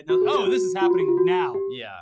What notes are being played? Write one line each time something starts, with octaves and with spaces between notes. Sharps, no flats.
F#4
G#4
G4
F#4
F4
F#4
G4
F4
F#4
G4